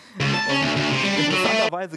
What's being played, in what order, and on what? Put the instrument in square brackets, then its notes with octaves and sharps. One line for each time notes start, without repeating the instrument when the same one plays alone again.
[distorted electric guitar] C#2
A5
C#4
D2
D2
C3
G3
D4
F#3
A3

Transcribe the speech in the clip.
und interessanterweise